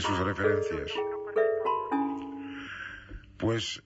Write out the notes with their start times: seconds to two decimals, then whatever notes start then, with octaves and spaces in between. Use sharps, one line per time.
0.04 F4 G4 D#5 A#5 C#6 D6
0.44 G#4 A4 B4 D5 D#5
0.95 E4 G#4 G5
1.36 G#4 A4 B4 D5 E5
1.65 F#4 A#4 A5 B5 C6
1.91 C#4 D4 E4 G#5 D#6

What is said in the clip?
sus referencias, pues